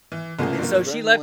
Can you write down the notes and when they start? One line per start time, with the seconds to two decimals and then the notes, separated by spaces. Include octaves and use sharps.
0.12 E3
0.39 C2 C#3 F3 A3 A#3 G#4
0.58 G2 F3 A#3